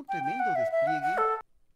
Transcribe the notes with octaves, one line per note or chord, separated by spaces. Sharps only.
G5
G5
F#5
E5
E5
F#5
F#5
A4